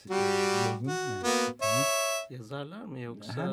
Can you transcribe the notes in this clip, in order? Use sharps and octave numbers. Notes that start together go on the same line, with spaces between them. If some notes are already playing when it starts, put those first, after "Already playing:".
G3 F#4 G4
F#4
A#3 B3 F#4
C#5 E5